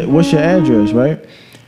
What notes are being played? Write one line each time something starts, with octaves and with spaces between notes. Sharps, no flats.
C#4
D#4